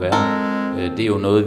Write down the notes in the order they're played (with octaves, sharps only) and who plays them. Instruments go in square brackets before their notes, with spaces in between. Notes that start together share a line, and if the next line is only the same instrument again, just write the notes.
[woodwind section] F2 C4 [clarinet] G#3 [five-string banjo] A4 A#4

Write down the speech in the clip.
være. Øh, det er jo noget,